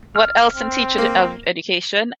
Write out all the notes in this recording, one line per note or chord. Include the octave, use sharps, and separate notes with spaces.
F6
C4
A#3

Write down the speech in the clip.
What else in teacher education?